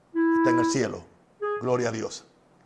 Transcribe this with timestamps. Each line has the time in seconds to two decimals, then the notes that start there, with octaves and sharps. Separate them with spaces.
0.15 E4
1.42 G#4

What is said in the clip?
está en el cielo. Gloria a Dios.